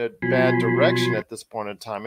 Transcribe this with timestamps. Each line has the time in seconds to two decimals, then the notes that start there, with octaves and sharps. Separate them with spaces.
0.22 B2 F3 F#3 G#5 B5 C6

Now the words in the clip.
a bad direction at this point in time.